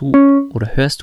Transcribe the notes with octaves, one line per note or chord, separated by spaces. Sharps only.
C#4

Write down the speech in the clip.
du oder hörst